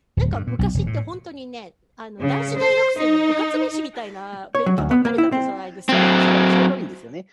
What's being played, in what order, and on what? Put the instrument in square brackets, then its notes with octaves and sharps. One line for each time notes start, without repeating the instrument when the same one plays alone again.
[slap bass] D1
G2
A#2
B1
E1
A2
[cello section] C#3
C5
D#4
[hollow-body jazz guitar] C#5
F#3
D2
B3
A#3
E4
C4
[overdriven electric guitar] F#3 C4